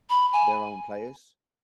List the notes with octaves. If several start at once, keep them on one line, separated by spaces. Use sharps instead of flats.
B5
G#5